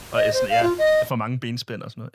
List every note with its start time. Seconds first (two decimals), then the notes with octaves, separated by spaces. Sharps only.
0.16 D#5
0.33 C5
0.50 F5
0.63 F4
0.78 D#5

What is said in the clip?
Og ja, sådan, ja, for mange benspænd og sådan noget.